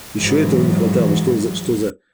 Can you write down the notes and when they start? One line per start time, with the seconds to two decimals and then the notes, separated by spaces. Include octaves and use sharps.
0.19 G#2 E3 F#3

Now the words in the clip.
Еще этого не хватало. Что за, что за